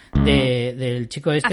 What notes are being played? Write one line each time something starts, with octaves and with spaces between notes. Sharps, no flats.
C#2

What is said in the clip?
de- del chico este.